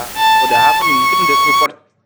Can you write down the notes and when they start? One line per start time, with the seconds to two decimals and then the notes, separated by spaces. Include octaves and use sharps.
0.17 A5
0.51 A5
0.87 C#6